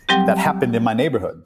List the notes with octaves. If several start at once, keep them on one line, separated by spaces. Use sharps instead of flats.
F#3 G3 C4 G4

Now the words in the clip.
that happened in my neighborhood.